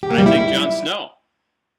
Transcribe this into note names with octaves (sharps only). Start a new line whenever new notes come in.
G4
A#3
G3
E4